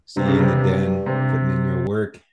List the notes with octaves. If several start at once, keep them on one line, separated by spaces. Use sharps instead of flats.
G2 C3
C#3
C3
C3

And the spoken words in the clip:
See you in the den, putting in your work.